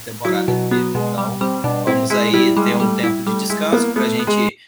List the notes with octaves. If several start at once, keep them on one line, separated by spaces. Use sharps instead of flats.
F#3 E4
B2 F#3
F#3 B3
B2 G#3
G3
G3 C4
B2 D4
C4 E4
G#3 E4
G3 E4
G3 G#3
G3 A3
E4
G3 A3
G#3 E4
A#3 B3
A3 B3
B3
G#3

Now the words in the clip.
temporada que teve. Então, vamos aí ter um tempo de descanso para a gente